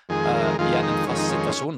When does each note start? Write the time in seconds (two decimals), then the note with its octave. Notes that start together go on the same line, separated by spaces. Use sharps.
0.09 F2 D#3 G#3 G#4
0.34 A#4
0.58 F2 D#3 G#3 F4
0.83 D#4
1.07 F2 D#3 G#3 C#4
1.19 D#4
1.29 C#4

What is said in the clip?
uh, igjen en fast situasjon.